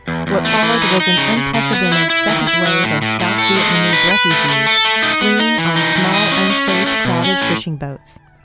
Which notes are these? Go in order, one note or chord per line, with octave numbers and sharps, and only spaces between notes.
E2
E2
A3
E3
D#4
D#4
C#3
C#3
C#3
B3
E4
E4
D#3
E4
F#3
A2
A2
A2
A4
G#3
D#4
B4
B4
A3
A3
A4
A3
D#4
B3
D#4
E3
D#4
E3
D#5
C#4
C#4
A3
A3
B2
C#4
A2